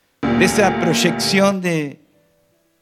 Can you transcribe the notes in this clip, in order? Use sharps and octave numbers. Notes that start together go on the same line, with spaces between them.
D2 A#2 G3